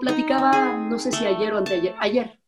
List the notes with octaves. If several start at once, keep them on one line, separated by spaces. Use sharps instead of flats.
D#4
C4
G#4
A3
A5